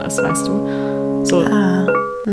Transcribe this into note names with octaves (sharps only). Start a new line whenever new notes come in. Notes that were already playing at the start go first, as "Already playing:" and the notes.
Already playing: C#3 G#3 C#4
B4
G#4
B4
G#4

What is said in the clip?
ist, weißt du? So. Ah. Mhm.